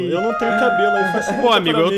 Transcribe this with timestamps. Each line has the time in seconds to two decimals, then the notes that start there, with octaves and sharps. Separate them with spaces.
0.16 F5
0.29 D#5
0.41 G#4 F5
0.96 G#5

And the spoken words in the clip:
Eu não tenho cabelo aí, facilita Pô, amigo, pra eu mim.